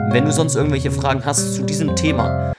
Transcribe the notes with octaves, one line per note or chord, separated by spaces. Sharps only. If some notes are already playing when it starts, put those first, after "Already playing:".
Already playing: G#2 B2 G#3 F5 F#5
B2 C#5
C#3
E2
C#3
A#2
G3
G3
F2 C5
D5
C3
F5
E5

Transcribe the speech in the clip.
Wenn du sonst irgendwelche Fragen hast zu diesem Thema,